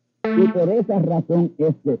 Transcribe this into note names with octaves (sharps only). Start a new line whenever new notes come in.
A3